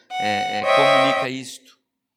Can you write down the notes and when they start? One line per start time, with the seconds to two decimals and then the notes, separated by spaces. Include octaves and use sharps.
0.11 F#5
0.62 C5 C#5 D#5 E5 G5 D#6